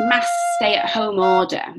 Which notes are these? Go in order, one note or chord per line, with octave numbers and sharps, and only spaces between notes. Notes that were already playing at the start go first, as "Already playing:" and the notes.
Already playing: F5
F5